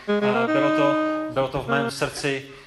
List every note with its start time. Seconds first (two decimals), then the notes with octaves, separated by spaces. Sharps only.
0.08 G#3
0.21 G#3
0.34 A#3
0.47 D#4
1.68 A#3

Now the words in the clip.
a bylo to, bylo to v mém srdci